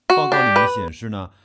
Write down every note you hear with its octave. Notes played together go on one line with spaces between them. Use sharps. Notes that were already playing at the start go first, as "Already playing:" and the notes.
F#4
D4 G4
B4